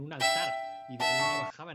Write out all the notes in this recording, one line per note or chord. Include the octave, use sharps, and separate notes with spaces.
E5 G5
E5 F#5 A5
A5 C#6